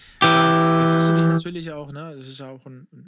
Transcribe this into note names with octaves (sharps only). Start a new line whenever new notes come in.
E3 G4